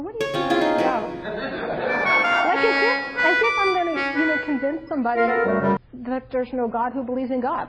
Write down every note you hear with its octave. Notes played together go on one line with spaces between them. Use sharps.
C#5 C#6
C4 C#4 F4
E4 F4 G#4
D#4
F#3 A#4 B4
D5
C#6
F5
C#4
B4
D6
C#4
B4
F4 A#4 F5
B3 A4 A#4
F#2 G3 A3
F#2 C#3 G3